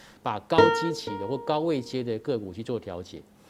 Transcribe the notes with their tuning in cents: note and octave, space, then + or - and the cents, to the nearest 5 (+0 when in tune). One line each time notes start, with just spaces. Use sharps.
A#4 -20
A#4 +10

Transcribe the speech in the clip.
把高基期的或高位阶的个股去做调节。